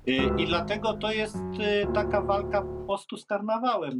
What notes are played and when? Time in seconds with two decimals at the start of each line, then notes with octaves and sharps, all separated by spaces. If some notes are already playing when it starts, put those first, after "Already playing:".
0.18 D1 C#2 G4 B4 E6
0.51 G#1
1.34 F#2
1.83 D1 A#2